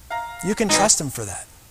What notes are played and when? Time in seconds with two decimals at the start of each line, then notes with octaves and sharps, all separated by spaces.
0.10 F5 A#5
0.69 G#1 D#4 B4